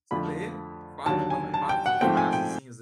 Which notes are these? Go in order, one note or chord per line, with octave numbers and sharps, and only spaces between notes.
F2 D3 F3 A3 B5
D#2 D3 F#3 A5
G#5
A5
G5
F#5
G#2 F3 A3 C4 G5
G#5
G5